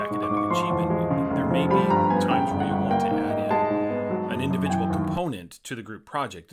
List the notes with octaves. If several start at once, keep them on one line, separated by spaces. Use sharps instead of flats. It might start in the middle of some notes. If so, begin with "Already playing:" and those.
Already playing: G#3 C#6
G#2
D6
G#2
C#6
F3 C6
E2
G#3
C#3
F1
F3
G3 B5
G2 A#5
B3 G#5
C#3 G5
G1
F#5
G1
A#3 G5
G#2
D#4
G#3 A5
G#2
B3
F#3
F#2
F#2
G#5
E3 G5
D#2